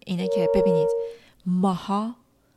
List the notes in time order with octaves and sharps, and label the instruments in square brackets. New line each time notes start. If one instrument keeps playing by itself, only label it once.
[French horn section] A#4 C#5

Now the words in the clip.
اینه که ببینید ماها